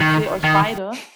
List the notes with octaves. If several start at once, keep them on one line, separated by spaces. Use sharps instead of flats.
D#3
D#3